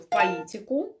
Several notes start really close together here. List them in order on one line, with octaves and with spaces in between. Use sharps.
F5 A#4 A5